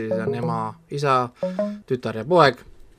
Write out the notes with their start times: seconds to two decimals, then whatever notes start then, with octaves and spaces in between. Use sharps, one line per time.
0.11 F#3
0.27 C#3
0.43 E3
1.43 F#3
1.59 G#3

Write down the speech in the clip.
siis on ema, isa, tütar ja poeg.